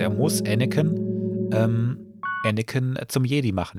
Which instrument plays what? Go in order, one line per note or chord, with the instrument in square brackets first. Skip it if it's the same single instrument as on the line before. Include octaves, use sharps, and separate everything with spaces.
[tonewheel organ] A2 F#3 [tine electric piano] G#3
[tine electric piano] C#6 F#6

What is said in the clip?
Er muss Anakin, ähm, Anakin äh, zum Jedi machen.